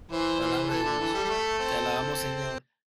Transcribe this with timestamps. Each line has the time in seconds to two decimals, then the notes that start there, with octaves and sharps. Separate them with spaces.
0.10 E3 C5
0.40 E3
0.69 E3 A4
0.84 D3
0.99 E3
1.14 G3
1.24 G3
1.29 A3
1.59 C4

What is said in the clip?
Palabra de Dios. Te alabamos, Señor.